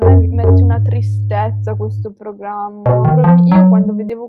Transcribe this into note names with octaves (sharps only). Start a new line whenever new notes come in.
F#2
F2
F#2
F#2
G#2
B2
D#3
F3
F#3
G#3